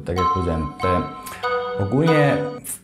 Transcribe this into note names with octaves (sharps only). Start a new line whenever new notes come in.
F#5 C6 E6
F#5 C6 E6
B4 F#5 B5 D#6 F#6
B4 F#5 B5 D#6 F#6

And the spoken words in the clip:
tak jak powiedziałem, te ogólnie w